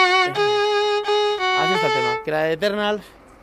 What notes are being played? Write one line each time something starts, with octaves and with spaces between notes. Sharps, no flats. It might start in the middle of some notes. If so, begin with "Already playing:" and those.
Already playing: F#4
G#4
G#4
F#4
A4